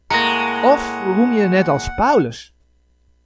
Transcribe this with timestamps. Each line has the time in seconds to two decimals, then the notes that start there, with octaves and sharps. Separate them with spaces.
0.10 A2 G#3 A#3 F#5 A#5 A#6 C#7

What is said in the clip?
Of roem je net als Paulus